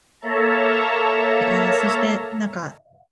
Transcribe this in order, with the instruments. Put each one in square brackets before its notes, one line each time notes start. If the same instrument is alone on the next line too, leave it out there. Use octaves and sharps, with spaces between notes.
[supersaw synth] A#3 A4 C#5 E5 A5 A#5